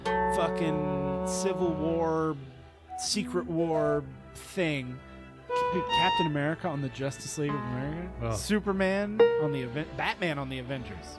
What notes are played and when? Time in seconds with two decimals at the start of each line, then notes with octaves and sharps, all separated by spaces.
0.06 F#3 A3
2.89 F#5
3.12 B3
3.58 B4
3.73 E5
5.50 B4
5.90 A#5
7.49 G#3
9.19 A#4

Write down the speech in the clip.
fucking Civil War, Secret War thing. Dude, Captain America on the Justice League of America, Ugh. Superman on the event, Batman on the Avengers.